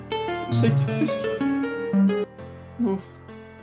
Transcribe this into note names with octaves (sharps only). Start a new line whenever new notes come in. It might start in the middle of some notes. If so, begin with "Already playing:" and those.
A4
F4
A#2
C#3
A3
C#5
A4
C#4
A#4
G3
G#4